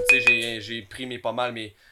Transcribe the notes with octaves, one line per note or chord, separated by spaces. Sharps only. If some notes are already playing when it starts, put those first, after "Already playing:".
Already playing: B4
D#7
D#7